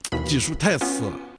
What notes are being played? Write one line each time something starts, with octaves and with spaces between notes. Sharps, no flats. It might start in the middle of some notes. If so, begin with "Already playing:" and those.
D#2 B2 E3 B5
B3 C#4 F4